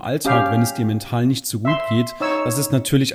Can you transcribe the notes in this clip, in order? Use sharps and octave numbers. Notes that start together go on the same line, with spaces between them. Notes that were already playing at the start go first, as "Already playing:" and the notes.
C#4 G4 F5 G5
E5 C6
D#4 C#5 E6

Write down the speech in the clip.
Alltag, wenn es dir mental nicht so gut geht, das ist natürlich